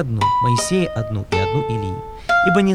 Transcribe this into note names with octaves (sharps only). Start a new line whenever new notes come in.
B5
D#5
A4
F5